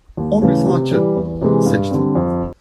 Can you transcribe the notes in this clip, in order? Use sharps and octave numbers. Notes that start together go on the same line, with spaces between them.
D#2
C#3 E3 A3 C#4
C3
E3 G3
E2
C3 E3 G#3
G2
D3 G3 C4
F2